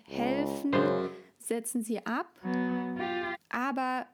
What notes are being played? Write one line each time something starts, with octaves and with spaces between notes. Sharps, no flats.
C#2
F#2 C#3 G#3 F4 C5
F#3 B3
F4 G4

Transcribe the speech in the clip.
helfen, setzen sie ab. Aber